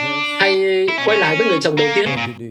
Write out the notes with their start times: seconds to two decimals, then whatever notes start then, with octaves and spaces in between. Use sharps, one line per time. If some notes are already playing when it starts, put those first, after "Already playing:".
Already playing: D4
0.88 E4
0.98 C#4
1.08 C#4
1.77 A#3
2.06 C#3
2.17 A#2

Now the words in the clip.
hay quay lại với người chồng đầu tiên?